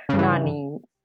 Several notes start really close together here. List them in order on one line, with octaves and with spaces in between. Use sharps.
C#3 G2 E3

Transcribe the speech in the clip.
那你